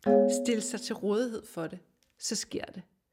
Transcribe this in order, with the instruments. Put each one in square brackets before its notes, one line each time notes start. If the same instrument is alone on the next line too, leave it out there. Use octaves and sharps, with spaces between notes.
[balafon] G#3 B3 G#4 C#5 F5